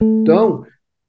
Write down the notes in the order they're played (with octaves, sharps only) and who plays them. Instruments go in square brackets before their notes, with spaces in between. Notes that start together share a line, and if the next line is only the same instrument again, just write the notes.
[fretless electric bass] A3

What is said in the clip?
Então,